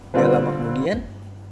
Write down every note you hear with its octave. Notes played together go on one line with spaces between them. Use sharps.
D3 G3 C4 F4 B4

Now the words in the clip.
gak lama kemudian,